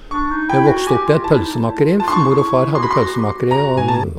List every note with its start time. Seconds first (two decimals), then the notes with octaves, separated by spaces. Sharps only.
0.11 D4 C#6
0.31 D#4
0.49 E4 G5
0.67 F#4
0.87 G4 G#5
1.06 F4
1.24 E4 A5
1.43 D#4
1.63 E4
1.81 F4
2.00 F4 A5
2.08 D4 C6 C#6
2.18 D#4
2.28 E4
2.38 C#6
2.75 F#4 C6
2.83 B5
2.91 F#4 C6
3.13 G4
3.32 F#4
3.51 A#5
3.77 G#5
3.88 A5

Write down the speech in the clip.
Jeg vokste opp i et pølsemakeri. Mor og far hadde pølsemakeri, og, Mm.